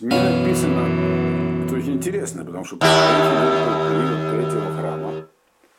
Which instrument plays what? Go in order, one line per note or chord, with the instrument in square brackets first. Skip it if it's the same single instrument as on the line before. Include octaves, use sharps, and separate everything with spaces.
[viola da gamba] F#2 E3 [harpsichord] B2 C#4 F5 [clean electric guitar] B3
[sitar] D#2 E4 G4